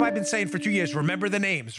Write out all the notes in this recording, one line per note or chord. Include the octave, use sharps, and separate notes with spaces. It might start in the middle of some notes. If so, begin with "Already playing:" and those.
Already playing: D4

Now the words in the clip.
I been saying for two years? Remember the names,